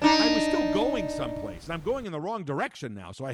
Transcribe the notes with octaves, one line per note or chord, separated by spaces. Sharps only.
D4 D#4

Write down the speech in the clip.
I was still going someplace, and I'm going in the wrong direction now, so I